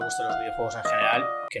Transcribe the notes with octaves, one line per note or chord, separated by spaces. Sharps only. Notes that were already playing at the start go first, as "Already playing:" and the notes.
F#5
F5
D#5
D5
D#5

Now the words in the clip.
guste los videojuegos en general, que